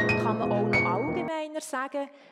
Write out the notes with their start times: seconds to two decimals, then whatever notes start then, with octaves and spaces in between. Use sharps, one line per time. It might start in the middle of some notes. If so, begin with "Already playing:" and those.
Already playing: A#2 G#3 D#4 A#6
0.09 D#7
0.41 B2 G#3 B3 F4
0.73 C#7
1.07 D#3 A#3 C#4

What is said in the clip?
kann man auch noch allgemeiner sagen,